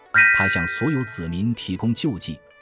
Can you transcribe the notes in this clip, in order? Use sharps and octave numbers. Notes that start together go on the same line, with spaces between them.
F6 G6 A#6 B6 D#7